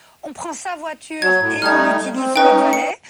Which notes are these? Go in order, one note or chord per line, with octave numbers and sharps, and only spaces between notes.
F#3 G#6
A2
G3 A3 D#4 F6 G#6
C4
C#4 D#4 B4 G5
C#7